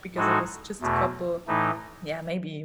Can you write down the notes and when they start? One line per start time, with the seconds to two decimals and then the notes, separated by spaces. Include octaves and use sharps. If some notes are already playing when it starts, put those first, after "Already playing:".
0.15 A2 G#3 D#4 F#4 A4
0.81 E2 B2 A3
1.47 A2 E3 A3 D#4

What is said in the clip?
because it was just a couple, yeah, maybe